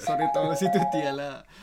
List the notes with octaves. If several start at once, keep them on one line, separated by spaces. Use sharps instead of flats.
F5
G#5
C#5
C#5
F5
G#5
C#5